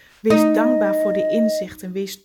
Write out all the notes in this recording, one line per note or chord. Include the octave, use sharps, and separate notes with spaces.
A3 D#4 D#5